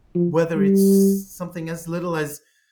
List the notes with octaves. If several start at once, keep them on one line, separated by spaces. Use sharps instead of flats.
F3
G3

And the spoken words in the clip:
whether it's something as little as